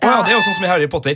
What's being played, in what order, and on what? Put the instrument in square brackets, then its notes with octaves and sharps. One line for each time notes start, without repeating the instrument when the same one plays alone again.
[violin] A5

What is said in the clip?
Å ja, det er jo sånn som i Harry Potter.